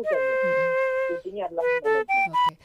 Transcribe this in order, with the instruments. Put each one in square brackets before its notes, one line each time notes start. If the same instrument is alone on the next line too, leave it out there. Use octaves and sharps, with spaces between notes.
[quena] D#5
C5
B4
A4
G5
B5